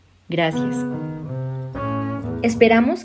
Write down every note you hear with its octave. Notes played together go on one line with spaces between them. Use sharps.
C#3 B3
D#3
C3
A2 C#4
E2 A2
E2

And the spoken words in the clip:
Gracias. Esperamos